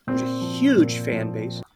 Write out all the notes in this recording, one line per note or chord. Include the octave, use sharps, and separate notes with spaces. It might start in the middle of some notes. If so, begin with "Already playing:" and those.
A#2 C4
F3
A#2
F3